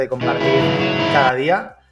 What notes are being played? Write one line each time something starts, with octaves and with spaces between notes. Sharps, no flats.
B2 E3 G#3
C#3 E3 E4
G#2 B2 F#3
A2 F#3
G#2 E4